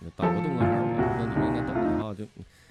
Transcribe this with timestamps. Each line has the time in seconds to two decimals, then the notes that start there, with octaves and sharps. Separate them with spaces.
0.22 F3 A4
0.60 A#2 F4
0.98 C2 F#4
1.36 C2 D#4
1.75 A3 F4
1.85 D#4